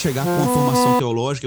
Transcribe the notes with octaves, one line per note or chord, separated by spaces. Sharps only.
F3
B3
B3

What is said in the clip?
chegar com a formação teológica